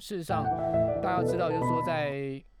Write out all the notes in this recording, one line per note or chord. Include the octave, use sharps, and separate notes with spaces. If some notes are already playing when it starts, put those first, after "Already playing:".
A2 G5
F#5
E3
E5
A2 E5
D5
E3
B4
B2 A4
B4
B4
A5
B2 B5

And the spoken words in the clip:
事实上，大家要知道，就是说在